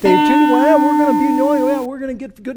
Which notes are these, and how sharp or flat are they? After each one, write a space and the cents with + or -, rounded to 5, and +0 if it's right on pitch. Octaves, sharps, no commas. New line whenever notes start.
D4 +35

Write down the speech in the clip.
They it, well, yeah, we're going to be knowing, yeah, we're going to get good